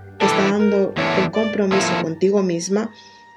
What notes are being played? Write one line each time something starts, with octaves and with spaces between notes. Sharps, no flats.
E3 G3 D4 A4
A#4
E2 E3 A3 D4 C#5
D5
F3 A#3 E4 A4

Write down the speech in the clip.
te está dando el compromiso contigo misma